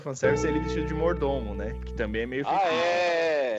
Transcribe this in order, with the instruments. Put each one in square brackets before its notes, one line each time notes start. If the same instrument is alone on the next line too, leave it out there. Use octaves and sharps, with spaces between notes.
[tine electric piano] B1 [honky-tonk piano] A4